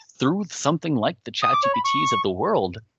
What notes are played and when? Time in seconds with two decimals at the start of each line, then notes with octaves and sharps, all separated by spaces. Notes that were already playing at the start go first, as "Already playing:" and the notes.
1.43 D#6
1.53 D6
1.64 C#5
1.74 B5
1.84 C#6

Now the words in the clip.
through something like the ChatGPTs of the world